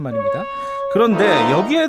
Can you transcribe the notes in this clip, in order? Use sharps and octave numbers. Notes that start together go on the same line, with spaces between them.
C#5
D3 E3 F3 A3 D#4